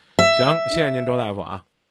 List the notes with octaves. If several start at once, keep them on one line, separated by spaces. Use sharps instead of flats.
E5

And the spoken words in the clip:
行，谢谢您，周大夫啊。